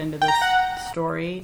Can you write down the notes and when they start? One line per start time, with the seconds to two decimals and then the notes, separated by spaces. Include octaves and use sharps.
0.22 G5
0.28 A#5
0.35 A#6
0.42 F#5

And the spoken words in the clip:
into this story.